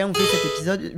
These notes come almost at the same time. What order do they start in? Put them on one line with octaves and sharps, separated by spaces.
G#4 A4 D#5 B4 E5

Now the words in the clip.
on fait 7 épisodes,